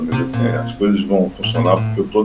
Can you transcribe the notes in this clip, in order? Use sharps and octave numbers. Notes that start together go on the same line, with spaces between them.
C3
A#2
A2
A#2
A2
A2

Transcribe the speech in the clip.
mas assim, as coisas vão funcionar porque eu estou